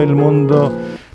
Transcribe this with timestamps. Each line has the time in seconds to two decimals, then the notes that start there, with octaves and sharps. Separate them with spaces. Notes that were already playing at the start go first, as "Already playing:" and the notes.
Already playing: C#3 F3 A#4
0.18 G#4
0.50 A#2 F3 B4